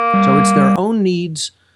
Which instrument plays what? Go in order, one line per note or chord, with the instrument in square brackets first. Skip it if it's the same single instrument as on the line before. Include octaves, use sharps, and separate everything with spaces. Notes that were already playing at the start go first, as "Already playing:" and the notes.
Already playing: [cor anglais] A#3
[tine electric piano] G3
G3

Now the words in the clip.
So it's their own needs,